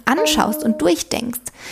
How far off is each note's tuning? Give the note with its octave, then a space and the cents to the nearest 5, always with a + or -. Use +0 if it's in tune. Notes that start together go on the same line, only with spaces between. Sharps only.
D#4 -30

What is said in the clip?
anschaust und durchdenkst.